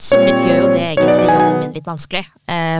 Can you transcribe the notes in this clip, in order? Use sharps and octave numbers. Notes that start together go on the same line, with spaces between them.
A#2 G3 C4 C#5
B2 F#3 B3 D#4 G#4 C#5
D5
D5
G#5
G#5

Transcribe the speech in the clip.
så gjør jo det egentlig jobben min litt vanskelig. Eh,